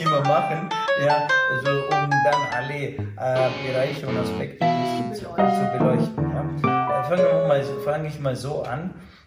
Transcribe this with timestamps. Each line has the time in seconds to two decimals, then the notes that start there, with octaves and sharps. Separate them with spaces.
0.06 D#5
0.25 G4
0.71 A4
0.88 C#5
1.10 A5
1.29 C5
1.65 C#5
1.91 G4
2.11 G#5
2.32 B5
2.52 A5
2.99 G#2
3.36 D3 C#4 F#4 G#4
4.08 F#2 A2
4.62 B2 E3 E4 E5 F5 A5
5.38 G3 F#4 D#5 F5
5.80 D#3 F3 A3 A#3
6.18 E2 D3
6.64 C3 F#5 D6
6.87 D5 B5
7.17 G#3 C#5 D5